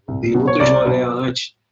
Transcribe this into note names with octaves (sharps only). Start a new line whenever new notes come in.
C2
B2 F#3
C#5
C2 D5
B2 F#3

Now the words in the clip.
Eu dei outros rolês antes,